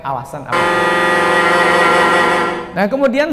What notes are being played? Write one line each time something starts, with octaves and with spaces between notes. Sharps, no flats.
E2 G2 B2 F3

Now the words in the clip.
alasan apa pun. Nah, kemudian